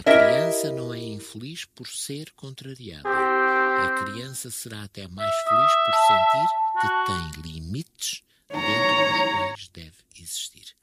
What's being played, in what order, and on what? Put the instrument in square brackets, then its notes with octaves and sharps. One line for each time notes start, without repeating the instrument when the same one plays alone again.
[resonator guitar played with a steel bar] E4 G4 A#4 D#5 E5
[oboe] C4 [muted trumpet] G4
[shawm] E5
[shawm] E5 [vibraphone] D#6
[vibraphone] A5
[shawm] F#4
[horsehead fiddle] C#5 A#5